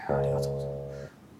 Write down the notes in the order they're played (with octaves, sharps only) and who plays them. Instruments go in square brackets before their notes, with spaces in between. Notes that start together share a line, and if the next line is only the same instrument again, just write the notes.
[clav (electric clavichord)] C#2